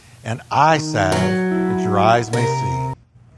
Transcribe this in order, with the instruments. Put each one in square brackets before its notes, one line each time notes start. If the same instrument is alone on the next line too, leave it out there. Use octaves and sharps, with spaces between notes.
[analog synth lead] D#3
[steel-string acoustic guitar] F#3
[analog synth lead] E4
[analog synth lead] C3 [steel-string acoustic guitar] A#4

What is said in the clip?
and eye salve, that your eyes may see.